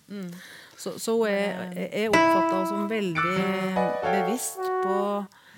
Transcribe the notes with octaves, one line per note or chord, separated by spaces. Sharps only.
E4
D6 E6 F#6 A6 C#7 D7
F#3
B4 D5 D#5 F#5 G#5
F#4 A4 C#5 F5 G5
F#4